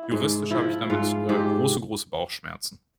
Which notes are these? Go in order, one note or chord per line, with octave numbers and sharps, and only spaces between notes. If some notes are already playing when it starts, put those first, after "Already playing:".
Already playing: E4
G#2
F3 E4
G#2 F4
G#2 G4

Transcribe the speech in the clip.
Juristisch habe ich damit äh, große, große Bauchschmerzen.